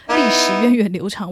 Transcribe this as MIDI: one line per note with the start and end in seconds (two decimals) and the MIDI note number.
0.09 0.69 59
0.09 0.69 63
0.09 0.69 64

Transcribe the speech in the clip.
历史源远流长。